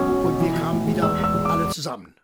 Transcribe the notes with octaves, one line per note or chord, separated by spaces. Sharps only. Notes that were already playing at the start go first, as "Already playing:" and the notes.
Already playing: E1 B1 C#4
F#3
B2
E3
E3
A2
G#3
E2 E6
G#3 E6
E2
D6